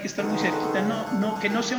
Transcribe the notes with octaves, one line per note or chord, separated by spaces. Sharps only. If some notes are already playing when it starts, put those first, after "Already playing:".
D3 D#3 G#3 B3 D#4 F#4
C#3
D3
D3
D3
C#3
D3
D3
D3
D3
D#3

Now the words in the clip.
que están muy cerquita, no, no, que no sea